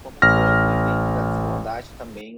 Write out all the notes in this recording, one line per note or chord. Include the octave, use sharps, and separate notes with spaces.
A1 F6 A#6